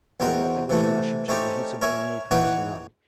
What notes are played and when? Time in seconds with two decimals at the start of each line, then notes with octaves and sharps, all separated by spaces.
0.20 E2 C4 F#4 A#4 D#5
0.69 C3 E3 A3
1.28 A3 C4 C#4 D#4 G4
1.82 A#4 C#5 E5 G#5
2.31 E3 D#4 F#4 C#5 F#5 G5